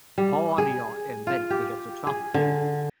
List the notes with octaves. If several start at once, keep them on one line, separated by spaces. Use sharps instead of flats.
G3
G#4
F4
G4
G#4
D3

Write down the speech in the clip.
har jag en verklighetsuppfattning